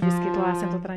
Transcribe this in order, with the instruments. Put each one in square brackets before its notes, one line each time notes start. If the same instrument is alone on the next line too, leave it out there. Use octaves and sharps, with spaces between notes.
[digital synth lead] F3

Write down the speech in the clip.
vyskytlo, já jsem to teda